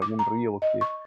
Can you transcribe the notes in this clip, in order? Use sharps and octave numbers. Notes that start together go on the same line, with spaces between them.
D6
A#5
D#5
C#6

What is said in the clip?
algún río porque